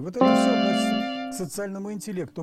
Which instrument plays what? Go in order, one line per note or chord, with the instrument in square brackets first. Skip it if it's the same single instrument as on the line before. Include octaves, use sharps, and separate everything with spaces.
[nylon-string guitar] G3 A3 [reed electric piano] C4 [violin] D5 F5